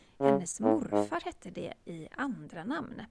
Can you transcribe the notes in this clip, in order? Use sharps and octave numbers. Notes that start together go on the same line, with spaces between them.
C#3
A2
G#2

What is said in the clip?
Hennes morfar hette det i andra namn.